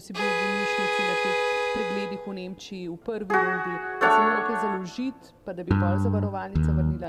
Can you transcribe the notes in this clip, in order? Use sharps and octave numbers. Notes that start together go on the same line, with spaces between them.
G#4 B4
F#4 G#4
A3 D4 C#5 F#5
G2
D#2